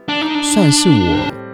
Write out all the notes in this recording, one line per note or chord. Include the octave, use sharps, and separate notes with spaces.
D4
D#4
D4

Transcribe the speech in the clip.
算是我